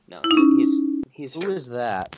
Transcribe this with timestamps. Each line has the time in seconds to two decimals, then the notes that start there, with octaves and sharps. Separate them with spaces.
0.24 E4
0.31 D#4
0.37 C#4